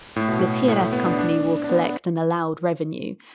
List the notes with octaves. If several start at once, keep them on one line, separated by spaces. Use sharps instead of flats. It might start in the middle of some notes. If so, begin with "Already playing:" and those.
A2
B2
A2
A2
A3
B3
D4
D4
D4
B3